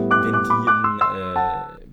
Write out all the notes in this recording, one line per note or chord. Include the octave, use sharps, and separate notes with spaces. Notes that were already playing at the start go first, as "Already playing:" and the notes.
Already playing: A2 G3 B3 E4
D6 F#6
D6 F#6
B5 D6
D6 F#6
C6 E6
C6 E6
F#5 A5